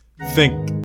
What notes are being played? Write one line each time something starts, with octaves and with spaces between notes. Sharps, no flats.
D#2 C#3 G#3 B3 F#5 A#5
G#2 D#3 G#3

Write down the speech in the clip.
think